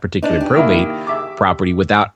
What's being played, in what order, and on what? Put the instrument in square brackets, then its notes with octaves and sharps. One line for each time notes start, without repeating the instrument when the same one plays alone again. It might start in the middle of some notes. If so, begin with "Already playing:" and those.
[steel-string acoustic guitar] D4 D#4
G4
[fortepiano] D#3 A#3 E4
E5 D6